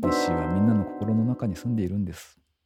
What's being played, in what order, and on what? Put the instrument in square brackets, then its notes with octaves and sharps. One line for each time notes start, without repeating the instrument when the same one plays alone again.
[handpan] B3 D4 D#4 F#4 C5 E5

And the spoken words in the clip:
ネッシーはみんなの心の中に住んでいるんです。